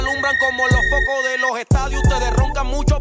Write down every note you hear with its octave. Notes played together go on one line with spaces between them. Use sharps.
A#6
A5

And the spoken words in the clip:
alumbran como los focos de los estadios. Ustedes roncan mucho,